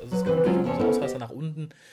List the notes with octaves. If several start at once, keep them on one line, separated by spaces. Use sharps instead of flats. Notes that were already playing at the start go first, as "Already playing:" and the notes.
F#3 B4
E3 C4 B4 C5
F#3 G#3 C4 C#4 F4 F#4
E2 A#3 C4 C#4 A5
B3 C#4 E4 A4 A#4 C5
G4 C5 D#5